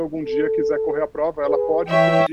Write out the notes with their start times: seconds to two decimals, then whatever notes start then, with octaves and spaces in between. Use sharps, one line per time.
0.24 A4
1.46 G#4 B4
1.88 E3 C#5 E5 G5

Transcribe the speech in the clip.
algum dia quiser correr a prova, ela pode pedir...